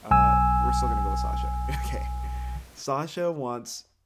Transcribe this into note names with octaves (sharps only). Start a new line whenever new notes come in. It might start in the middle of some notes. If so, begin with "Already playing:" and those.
B1 G#5 E6